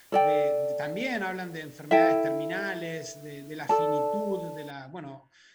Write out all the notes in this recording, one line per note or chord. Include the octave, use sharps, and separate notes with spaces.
A4 D5 G5
E4 A4 E5 G5
A4 D5 A5